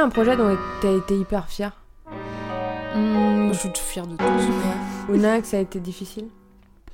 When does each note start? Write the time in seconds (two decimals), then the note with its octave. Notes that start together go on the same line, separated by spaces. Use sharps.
0.15 E2 G2 B2 F#3 D5 D#5
2.07 A2 G3 D#4
2.49 C#5 F#5 D#6
3.14 B4 C5 D#5 G#5
4.19 G2 F#3 A#3 B3 B4 G#5